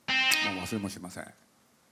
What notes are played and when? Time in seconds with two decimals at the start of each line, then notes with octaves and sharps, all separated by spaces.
0.10 C4
0.31 D#4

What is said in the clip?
もう忘れもしません。